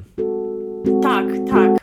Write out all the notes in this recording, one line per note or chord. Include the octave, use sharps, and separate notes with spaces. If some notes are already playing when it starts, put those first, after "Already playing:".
G#3 C4 F#4 A4
G#3 C4 F#4 A4
G#3 C4 F#4 A4